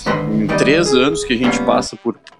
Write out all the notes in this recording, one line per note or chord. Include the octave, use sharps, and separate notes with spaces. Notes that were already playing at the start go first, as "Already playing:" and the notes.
G#2 D3 D#3 B4 D#5 C6
D#3 G3 D#4 D5 D#5
G#4
C#2 G3 A#3 B3 C#4